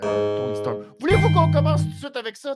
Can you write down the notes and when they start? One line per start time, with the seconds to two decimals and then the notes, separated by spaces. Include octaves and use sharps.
0.03 G#2
1.10 G2 D#3 G5 C6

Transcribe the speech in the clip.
Tony Storm. Voulez-vous qu'on commence tout de suite avec ça?